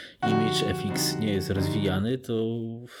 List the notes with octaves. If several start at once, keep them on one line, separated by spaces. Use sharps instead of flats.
F2 D3 G3 C4 D#4 F#4
F2 D3 G3 C4 D#4
F2 D3 G3 C4 D#4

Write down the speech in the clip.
image FX nie jest rozwijany, to